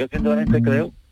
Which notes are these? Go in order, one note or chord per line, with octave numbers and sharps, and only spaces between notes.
D3 A3
A#2 A#3